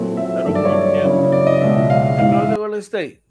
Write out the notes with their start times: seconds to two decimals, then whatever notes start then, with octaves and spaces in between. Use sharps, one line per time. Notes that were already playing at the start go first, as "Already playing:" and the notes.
Already playing: A#2 F#3 A3 C4 E4
0.17 E5
0.46 G2 D#3 F#3 A3 E5
0.55 D5
0.65 C#5
1.04 C#3 F#3 A#3 C#4 E4
1.32 D5
1.47 D#5
1.61 C#2 B2 G#3 C#4 E5
1.90 F5
2.19 G#2 E3 G#3 F5
2.32 E5